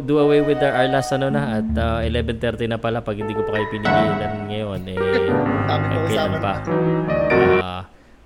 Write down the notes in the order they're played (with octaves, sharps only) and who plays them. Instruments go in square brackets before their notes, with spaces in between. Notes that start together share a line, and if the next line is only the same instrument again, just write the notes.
[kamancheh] D#5 F#5
[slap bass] A3
D#2
[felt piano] A4
A4
B5 A#6
[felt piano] G1 E2 [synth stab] E5 F#5
[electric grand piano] G4 A#4
F#2 A2 C#3 B3 D4
G#1
E3 F#3 D#4
D2 D5 D#5
C2 F2 F#4 A#4 A6 D7